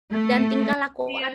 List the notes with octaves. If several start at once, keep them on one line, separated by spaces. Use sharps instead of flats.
A3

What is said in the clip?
dan Hmm. tingkah laku Iya.